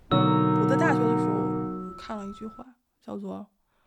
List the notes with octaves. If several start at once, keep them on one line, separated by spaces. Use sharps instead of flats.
B2 D3 F#3 A#3 B3 D#4 E6